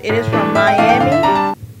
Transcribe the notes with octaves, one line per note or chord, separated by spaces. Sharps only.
A2
E3 A3 D4
A2 E5
G5
E3 A3 D4 F5
G5
D3 F5
E5
G3 D4 A#5
A5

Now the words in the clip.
It is from Miami.